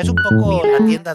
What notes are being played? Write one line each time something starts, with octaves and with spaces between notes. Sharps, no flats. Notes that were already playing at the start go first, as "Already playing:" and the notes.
F2
F#6
A2
E2
G#4
A3